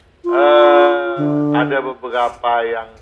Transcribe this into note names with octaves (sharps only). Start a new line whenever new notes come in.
F4
D3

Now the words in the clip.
Eh, ada beberapa yang